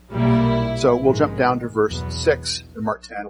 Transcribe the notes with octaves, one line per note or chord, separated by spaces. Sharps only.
B1 A#2 G3 A#3 E4
A#1 G#2 D#3 G#3
E2 B2 F#3 B3